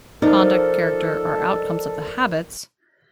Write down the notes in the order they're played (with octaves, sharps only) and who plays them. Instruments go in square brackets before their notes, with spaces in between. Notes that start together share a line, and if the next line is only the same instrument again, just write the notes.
[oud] F3 [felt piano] D#4 [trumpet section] A4 [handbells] A#4 D5